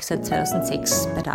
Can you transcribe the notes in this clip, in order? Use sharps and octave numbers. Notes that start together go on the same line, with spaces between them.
A#1 A#2 G#3
F#5
B1 A#2 A#3 C#4 E5
F#1 F#2 E3 C#5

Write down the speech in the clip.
seit 2006 bei der